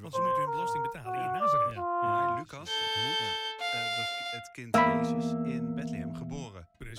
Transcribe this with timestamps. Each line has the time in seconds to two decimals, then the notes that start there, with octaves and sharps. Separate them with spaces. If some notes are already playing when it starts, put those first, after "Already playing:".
0.14 C5
0.48 A#4
1.06 F#4
1.41 D5
1.78 F4
2.68 A4 G6
3.61 F5
4.74 E2 A#3 E5 F5 B5 E6